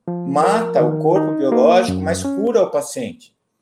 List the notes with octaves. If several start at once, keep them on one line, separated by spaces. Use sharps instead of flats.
F3
A#4
D#3
D#4
A#3
F#2
C#4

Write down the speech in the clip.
mata o corpo biológico, mas cura o paciente.